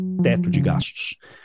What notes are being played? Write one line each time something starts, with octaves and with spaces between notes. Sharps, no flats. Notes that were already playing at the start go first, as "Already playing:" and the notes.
Already playing: F#3
F3
C#3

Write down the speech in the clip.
teto de gastos.